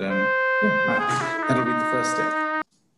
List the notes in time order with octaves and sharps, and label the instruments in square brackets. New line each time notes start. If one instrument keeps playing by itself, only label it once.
[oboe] C5
G#4
E4
E4
D#4
D#4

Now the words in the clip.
um, yeah, uh, that'll be the first step.